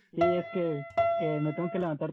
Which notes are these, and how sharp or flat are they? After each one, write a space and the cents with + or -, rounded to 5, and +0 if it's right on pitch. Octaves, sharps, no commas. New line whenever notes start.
E5 +35
E5 +40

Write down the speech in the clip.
sí, es que que me tengo que levantar